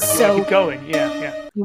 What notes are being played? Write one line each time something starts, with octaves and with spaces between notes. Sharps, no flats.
G#2 D#5
D5
D#5
D4
D4 D#5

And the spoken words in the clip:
you so, want to keep going. Yeah, yeah. You